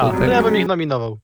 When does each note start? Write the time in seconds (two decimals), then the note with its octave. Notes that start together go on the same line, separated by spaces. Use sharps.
0.07 F#3
0.13 F2 G3
0.29 F#3
0.36 G#3
0.45 C#3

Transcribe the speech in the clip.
A, tak. to ja bym ich nominował.